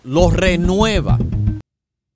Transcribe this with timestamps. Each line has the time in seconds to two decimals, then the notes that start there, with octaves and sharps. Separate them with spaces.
0.19 G#1
0.33 E2
0.47 F#3
0.64 C#4
0.80 D#3
0.95 D3
1.09 A#2
1.20 E2
1.32 G#2
1.47 D#4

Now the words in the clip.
los renueva